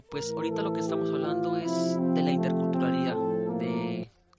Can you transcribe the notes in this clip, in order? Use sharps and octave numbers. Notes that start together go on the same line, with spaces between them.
A2 E3 A#4
A4
G4
F4
C3 F3 E4
C4
A3
C4
A2 F3 A4
A#3